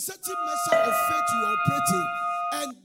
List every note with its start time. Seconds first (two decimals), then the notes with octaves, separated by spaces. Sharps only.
0.24 F5 D#6
0.72 E5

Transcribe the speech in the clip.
certain measure of faith you are operating, and